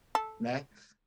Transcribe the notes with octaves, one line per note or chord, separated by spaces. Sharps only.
A4